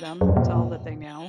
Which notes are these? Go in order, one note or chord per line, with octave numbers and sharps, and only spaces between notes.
F#2
F2
A#2